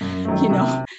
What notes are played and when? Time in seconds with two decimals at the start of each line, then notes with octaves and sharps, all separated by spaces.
0.01 F#2
0.25 D#3 F#3 A3
0.50 C3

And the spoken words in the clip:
you know,